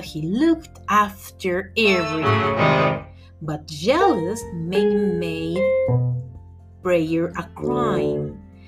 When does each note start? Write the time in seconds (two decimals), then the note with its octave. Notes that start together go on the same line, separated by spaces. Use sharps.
1.83 A3 E6
2.20 A2 C#3 F#3 A3
2.54 C3 D#3 F3 G3 G#3
4.01 A#4
4.75 G#4
5.56 C5
5.88 B2
7.59 D2